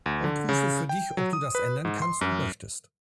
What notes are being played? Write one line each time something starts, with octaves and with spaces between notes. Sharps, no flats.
D2
D3
C#3
G5
F#3
D#6
B4
G#2
C6
F#2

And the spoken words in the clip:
und prüfe für dich, ob du das ändern kannst und möchtest.